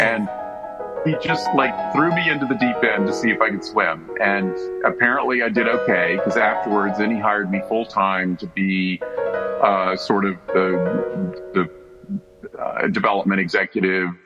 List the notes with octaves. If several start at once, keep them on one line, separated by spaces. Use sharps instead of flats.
A#5
E5 G#5
D#5 F#5
E5 G#5
E5 G#5
G#4 B4
A#4 C#5
B4 D#5
F#5 A#5
F#5 A#5
E5 G#5
E5 G#5
E5 G#5
E5 G#5
D#5 F#5
A#4
G#4 B4
F#4 A#4
E4 G#4
F#4 A#4
F#4 A#4
F#4 A#4
B4 D#5
B4 D#5
B4 D#5
B4 D#5
C#5 E5
C#5 E5
E5 G#5
F#5 A#5
E5 G#5
G#5
D#5 F#5
C#5 E5
B4 D#5
A#4 C#5
E5
B4 D#5
A#4 C#5
A#4 C#5
A#4 C#5
B4 D#5
F#4 A#4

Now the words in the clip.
And he just like threw me into the deep end to see if I could swim. And apparently I did okay because afterwards then he hired me full time to be, uh, sort of the, the, uh, development executive